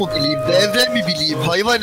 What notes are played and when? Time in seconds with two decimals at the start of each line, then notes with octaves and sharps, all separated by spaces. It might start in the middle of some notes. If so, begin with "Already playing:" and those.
0.03 F2 D#5
0.45 C3 D#3 G#3
0.87 F2
1.29 C3 D#3 G#3